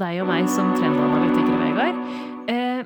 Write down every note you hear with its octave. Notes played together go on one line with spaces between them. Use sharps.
F#3 B3 D4 D#4 C#5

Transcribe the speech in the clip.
deg og meg som trendanalytikere, Vegard. Eh,